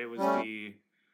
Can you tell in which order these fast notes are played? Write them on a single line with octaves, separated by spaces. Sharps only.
G3 C#4 A3